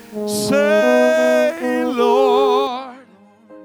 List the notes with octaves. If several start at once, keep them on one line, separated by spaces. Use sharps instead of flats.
G#3
B3
B3
B3
G#4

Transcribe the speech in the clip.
Say, Lord,